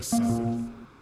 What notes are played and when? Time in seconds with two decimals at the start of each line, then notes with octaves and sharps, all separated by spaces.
0.12 A#3
0.29 A#2